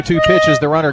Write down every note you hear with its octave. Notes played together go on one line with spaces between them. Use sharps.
D#5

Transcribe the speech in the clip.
2 pitch as the runner